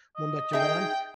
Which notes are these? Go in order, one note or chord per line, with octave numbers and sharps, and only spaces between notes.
D#5
D#4 G#4 E5 G5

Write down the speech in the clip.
mondatja velem.